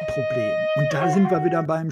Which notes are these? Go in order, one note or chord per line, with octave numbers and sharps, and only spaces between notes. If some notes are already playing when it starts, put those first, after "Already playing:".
Already playing: D#5
C#5
F#4
F4
F#4